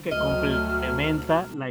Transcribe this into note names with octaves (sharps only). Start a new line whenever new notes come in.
D2 F#3 A3 D#5 F6